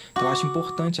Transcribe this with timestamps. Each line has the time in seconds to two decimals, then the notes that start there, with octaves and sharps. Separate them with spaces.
0.16 F#4 D6